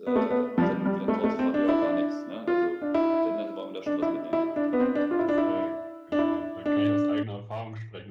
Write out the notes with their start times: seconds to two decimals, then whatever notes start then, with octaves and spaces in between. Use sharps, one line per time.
0.07 B3
0.16 A3
0.30 B3
0.58 F3
0.61 G3
0.85 G3
1.08 A3
1.24 A3
1.39 C4
1.54 D4
1.69 E4
1.82 D4
2.47 F4
2.82 D4
2.94 E4
3.86 D4
4.02 E4
4.33 E4
4.56 D4
4.73 B3
4.80 C4
4.95 D4
5.11 F4
5.19 E4
5.29 D4
5.38 E4
6.12 D4
6.19 E4
6.66 D4